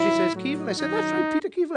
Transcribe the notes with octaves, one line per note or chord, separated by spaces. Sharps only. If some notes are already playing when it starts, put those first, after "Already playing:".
Already playing: G2 D#3 F#3 E4
A2 F#3
F#2 D#3 F#3 D#4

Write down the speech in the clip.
She says, Keevel. I said, That's right, Peter Keevel.